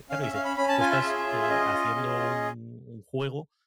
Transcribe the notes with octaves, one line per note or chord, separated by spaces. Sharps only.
C#4 F5
E5
C#4 F5
B5
C#4 B5
A5
F4 G#5
E5
G#4
F4
E5
C#4 D#5
F4
G#4
C#4